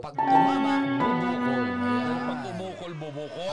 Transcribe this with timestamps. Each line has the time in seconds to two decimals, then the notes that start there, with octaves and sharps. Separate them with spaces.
0.18 C#4 A5
0.27 G5
0.35 A5
1.00 B3 B5
1.40 B3
1.80 B3